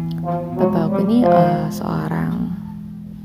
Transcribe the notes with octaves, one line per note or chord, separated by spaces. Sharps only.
F3
F#3
G3
F3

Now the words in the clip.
papa aku ini uh, seorang